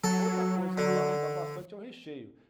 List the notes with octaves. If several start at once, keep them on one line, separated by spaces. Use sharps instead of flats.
F#3 A4
D3